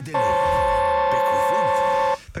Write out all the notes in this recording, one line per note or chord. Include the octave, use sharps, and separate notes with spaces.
C5 C#5 A5